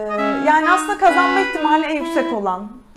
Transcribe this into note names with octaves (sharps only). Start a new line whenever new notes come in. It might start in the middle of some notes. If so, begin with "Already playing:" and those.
D#5
C#4 E5
D#4 D#5
C#4 B4
D#4
E4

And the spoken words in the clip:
yani aslında kazanma ihtimali en yüksek olan